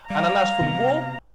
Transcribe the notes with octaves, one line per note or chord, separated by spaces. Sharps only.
G3 F5 A#5
C3 B3